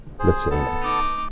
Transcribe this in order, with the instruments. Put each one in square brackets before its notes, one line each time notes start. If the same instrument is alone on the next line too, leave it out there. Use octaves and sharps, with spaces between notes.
[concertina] G#4 C5
B3 A4 A5
[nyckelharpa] D#4 D6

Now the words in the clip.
ولا 90 عام.